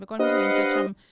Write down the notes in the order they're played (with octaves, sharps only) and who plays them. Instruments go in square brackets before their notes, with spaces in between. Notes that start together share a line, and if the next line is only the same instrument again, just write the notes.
[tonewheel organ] D4 G4 C5 [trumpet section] B4 F5 F#5 [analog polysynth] D#5